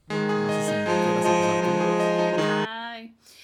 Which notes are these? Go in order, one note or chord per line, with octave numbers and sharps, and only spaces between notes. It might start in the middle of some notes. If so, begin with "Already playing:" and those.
D#3 G#3
G#4
D#5
D#4
F3 G#3
G#4
F3 D#5
D#4
F3 G#3
G#4
D#5
D#4
F3
D#3 G#3